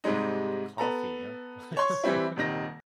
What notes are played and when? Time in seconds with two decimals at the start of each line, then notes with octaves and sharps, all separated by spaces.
0.04 G#2 C3 G3 G#3 D#4
0.78 B3 A4 A#5
1.77 C#5 C6 C#6
2.04 E3 G3 C4 E4
2.36 D#1 C3 D#3 A#6